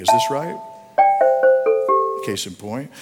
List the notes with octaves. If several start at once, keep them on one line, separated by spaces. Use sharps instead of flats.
E5 A5
D5 G5
C5 E5
C5
A4
G4